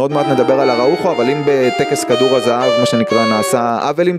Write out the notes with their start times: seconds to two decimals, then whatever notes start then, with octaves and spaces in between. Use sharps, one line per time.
0.11 D#4 G5
0.24 E4
0.36 A#4
0.49 A4
0.60 A4 F#5
0.74 D#4
0.86 G#4
0.98 A4
1.10 A#4 F5
1.23 A4
1.35 G#4
1.48 G4
1.60 G4 F5
1.73 G4
1.85 D#4
1.98 E4
2.10 F#4 D#5
2.26 G4
2.43 A4
2.60 D5
3.09 C#5
3.34 G4
3.47 F#4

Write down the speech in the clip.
עוד מעט נדבר על הראוכו, אבל אם בטקס כדור הזהב, מה שנקרא, נעשה עוול עם